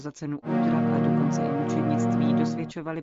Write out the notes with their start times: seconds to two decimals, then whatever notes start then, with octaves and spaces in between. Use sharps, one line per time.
0.42 A#2 D#3 F#3 A#3